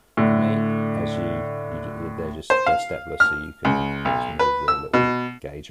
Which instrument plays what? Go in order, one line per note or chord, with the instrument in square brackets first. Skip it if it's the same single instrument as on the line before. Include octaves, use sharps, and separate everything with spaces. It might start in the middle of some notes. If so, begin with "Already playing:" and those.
[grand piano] A2 D3
[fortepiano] C5
F5
F6
C#2
B1
B4
E6
B2